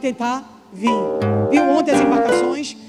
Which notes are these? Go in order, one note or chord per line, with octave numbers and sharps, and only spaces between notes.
D#2 B5
G#2
F4 G5
A#3 C#4 D4 G4
A#3
D3 F4 B4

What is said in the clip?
tentar vir. Viu ontem as embarcações?